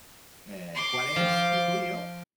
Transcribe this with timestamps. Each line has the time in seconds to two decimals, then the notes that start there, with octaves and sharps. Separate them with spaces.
0.75 C6 D6
1.16 F3